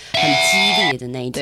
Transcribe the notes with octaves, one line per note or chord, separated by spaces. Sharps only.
E5 F#5